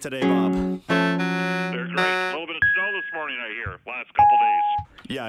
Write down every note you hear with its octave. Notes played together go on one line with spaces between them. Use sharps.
F#3 C#4 G#4
F3 A3 C#4 C#5
F#3
F#3
G#6
G#5